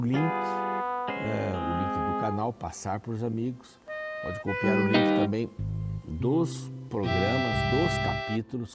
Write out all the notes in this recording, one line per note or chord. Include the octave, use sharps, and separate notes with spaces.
G3 B3 F4 G#4
G#3 C#4 C5
G#3 C4 G#4
D#5
B4
G3
D#4 G4
G#1
C3
F#2 B2 G4 E5
C2 G#2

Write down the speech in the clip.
link, é, o link do canal, passar para os amigos. Pode copiar o link também dos programas, dos capítulos.